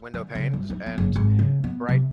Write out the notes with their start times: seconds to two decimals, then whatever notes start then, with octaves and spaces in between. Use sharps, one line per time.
0.14 D3
0.35 C#3
0.54 G1
0.70 D#4
0.86 B3
0.98 F#1
1.16 G#1
1.39 C#3
1.64 B3
1.89 C3